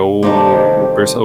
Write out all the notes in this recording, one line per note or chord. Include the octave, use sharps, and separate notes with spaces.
D#2 D#4 G4 A4 C5 D5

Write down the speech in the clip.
o, o,